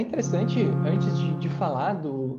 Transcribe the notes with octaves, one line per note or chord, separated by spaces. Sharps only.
C#3 F3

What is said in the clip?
interessante, antes de, de falar do,